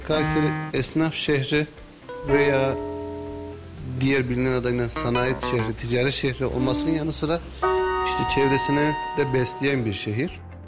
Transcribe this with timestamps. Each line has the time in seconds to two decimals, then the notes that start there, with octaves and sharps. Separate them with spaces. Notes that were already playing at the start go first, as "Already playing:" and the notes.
0.12 D#3
2.09 B4
2.29 D4 G#4 E5 A#5
4.96 D#3
5.15 B4
5.29 C#2
5.43 B2
5.59 A2
6.60 D4
7.62 F#4 D#5 A#5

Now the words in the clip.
Kayseri esnaf şehri veya diğer bilinen adıyla sanayi şehri, ticaret şehri olmasının yanı sıra işte çevresine de besleyen bir şehir.